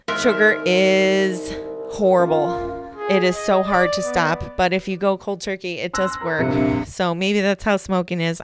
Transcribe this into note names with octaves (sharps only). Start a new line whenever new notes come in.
C2 D#3 G#3 A#3 A#4 E5
A#3 C#4 F4 E5
G#4
D#5
D5
B3
C6 E6 F#6 A#6
A#4
A#1 G2 C3 C#7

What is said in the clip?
Sugar is horrible. It is so hard to stop, but if you go cold turkey, it does work. So maybe that's how smoking is.